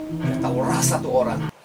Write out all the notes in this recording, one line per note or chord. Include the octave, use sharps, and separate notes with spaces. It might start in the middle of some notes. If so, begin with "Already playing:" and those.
Already playing: D#4
E3
C3
E4
A3
E3
C3
E4
A3
D#3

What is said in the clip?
biar tahu rasa tuh orang.